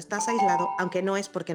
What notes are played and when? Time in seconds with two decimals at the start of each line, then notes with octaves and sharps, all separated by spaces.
0.19 A5
0.29 B5
0.39 G5
0.49 A#5
0.59 B5